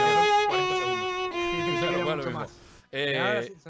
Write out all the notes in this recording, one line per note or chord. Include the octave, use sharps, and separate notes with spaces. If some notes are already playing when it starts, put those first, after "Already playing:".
Already playing: G#4
F#4
F4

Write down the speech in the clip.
son 40 segundos. Sí, claro, juega lo mismo. Eh,